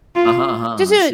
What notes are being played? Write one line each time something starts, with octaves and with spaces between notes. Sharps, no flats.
F4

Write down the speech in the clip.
啊哈啊哈，就是